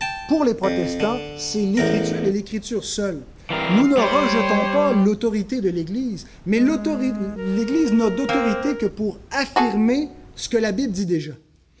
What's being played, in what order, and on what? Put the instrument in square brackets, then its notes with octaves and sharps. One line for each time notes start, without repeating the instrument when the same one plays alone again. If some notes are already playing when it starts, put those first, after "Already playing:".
[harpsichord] G5 A5
F2
D3
A1 E2 A#4
[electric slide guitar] E3 G3 A#4 [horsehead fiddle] C4 F5
[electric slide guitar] G3 [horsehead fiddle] C5 C#5
[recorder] G#3
A#4
[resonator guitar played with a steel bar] A#3 C4
[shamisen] F#4 G#4 A4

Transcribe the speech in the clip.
pour les protestants, c'est l'Écriture et l'Écriture seule. Nous ne rejetons pas l'autorité de l'Église, mais l'Église n'a d'autorité que pour affirmer ce que la Bible dit déjà.